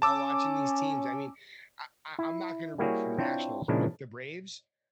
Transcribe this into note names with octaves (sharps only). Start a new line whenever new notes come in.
C#4 A5 D6 E6
E4
G3 A#3 E4 F#4 G#4 C#5
C4 D4 E4 F4 C5 C#5
A#2 C#3 F3 G#3 D4 E4